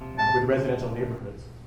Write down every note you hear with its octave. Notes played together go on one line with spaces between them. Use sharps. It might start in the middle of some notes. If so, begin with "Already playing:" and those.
Already playing: C3 F3 A#3 F4
A5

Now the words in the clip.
uh, with residential neighborhoods